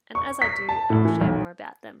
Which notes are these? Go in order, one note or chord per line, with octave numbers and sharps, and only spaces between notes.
C#6
B6
A5
A2
E3
B1